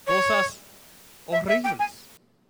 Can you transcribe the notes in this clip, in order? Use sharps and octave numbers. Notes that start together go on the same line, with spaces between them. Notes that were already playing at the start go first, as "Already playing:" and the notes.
C#5
E5
E5
G5
G#5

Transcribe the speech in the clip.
cosas horribles.